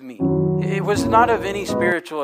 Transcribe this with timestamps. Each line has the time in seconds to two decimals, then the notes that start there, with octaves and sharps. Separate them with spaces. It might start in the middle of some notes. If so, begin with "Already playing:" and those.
0.19 F#2 D#3 F#3 C#4 E4
0.94 B1 A#2 A#3 C#4 E4
1.68 B2 G#3 B4 D#5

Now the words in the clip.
meat? It was not of any spiritual